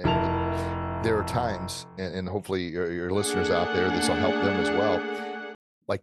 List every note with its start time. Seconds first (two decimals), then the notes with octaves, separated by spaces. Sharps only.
0.04 F1 E4 A#4 A5 F7
3.17 A3 A#3 D4 G#4 F#5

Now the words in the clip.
and there are times, and, and hopefully your, your, listeners out there, this will help them as well. Like